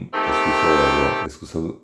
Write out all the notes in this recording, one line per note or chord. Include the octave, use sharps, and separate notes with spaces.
D#3 A3 A#3 C4 G4